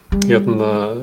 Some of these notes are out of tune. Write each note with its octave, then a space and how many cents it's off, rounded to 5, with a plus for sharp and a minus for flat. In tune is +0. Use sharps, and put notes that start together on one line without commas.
G3 +25